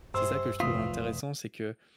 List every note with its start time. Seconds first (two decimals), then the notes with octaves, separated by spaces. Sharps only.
0.14 G2 C3 C4 G#4 C6 E6
0.60 F1 C2 E3 F4 D#6 B6